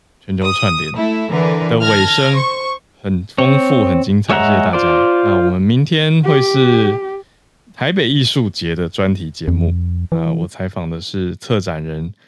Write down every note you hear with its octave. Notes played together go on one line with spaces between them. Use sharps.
D#6
A3 E4
D3 E3 A#4 B4
A5 F6 G#6 A#6
C5 C#6
C4 C#5
G#3 C#5 E5 F#5 A#5
F4 C5 D5
G4
F2
E3